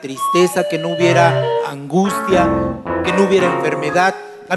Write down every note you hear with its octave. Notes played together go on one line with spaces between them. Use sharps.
C#6
G#5
D5
C3
A#4
A3 C#4
C2 F2 A3
F2 E3
D4 D#4 F#4 B4 C5
C#3 F3 C4 F#4 A#4
G#4 G#5